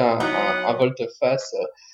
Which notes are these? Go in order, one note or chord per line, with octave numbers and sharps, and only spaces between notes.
F#3 B3 D#4 E4 F#5 G5 A#5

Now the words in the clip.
un, un, un volte-face